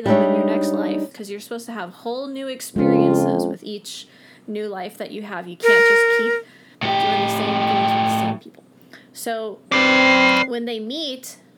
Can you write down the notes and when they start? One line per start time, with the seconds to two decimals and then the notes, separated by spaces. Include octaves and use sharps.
0.06 G3 G#3 D4 D#4 C#5 E5
2.76 F2 C#3 G#3 C#4 F4
5.63 A#4
6.83 A2 G4
9.72 C4 B4 D5 C7